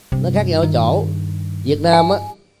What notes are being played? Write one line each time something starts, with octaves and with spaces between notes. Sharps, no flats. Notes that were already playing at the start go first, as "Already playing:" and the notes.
G2 C3
D#3
G#5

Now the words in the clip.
nó khác nhau ở chỗ việt nam á